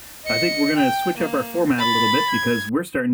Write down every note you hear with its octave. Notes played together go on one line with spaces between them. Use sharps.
D#5 C#7
G5
A#3
B5 A6
G#6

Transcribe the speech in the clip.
I think we're going to switch up our format a little bit because we're starting